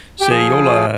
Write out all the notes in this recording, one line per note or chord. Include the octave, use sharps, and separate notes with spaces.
G4
F3 G#4